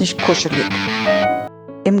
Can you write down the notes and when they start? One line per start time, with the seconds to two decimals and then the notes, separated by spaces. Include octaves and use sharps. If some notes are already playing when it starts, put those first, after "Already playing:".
0.19 G2
0.53 G2
0.71 G2
0.87 A2
1.05 G2 D#5
1.22 F#5